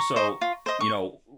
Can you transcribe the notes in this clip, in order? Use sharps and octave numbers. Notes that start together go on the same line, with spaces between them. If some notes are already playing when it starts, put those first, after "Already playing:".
Already playing: A#5 C#6
C5 D#5
F4
C5 D#5
C#6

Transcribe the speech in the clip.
So you know,